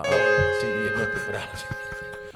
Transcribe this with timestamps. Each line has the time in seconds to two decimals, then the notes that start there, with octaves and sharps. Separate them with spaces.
0.04 C#5
0.12 G#4 C5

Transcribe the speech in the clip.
A... No, no, asi jedno, jak vypadá.